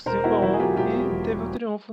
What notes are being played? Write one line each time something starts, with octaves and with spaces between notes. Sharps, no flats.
E1 A#4 C5
B2 E4 F#4
E2 E4 F#4
G#4
F#3 F4 G4
E1 F4 G4
B2
E2
F#3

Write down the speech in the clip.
5 a 1 e teve o triunfo